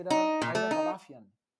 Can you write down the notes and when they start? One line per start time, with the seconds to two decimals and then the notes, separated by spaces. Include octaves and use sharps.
0.10 D#4
0.42 A#2
0.55 A3
0.71 D#4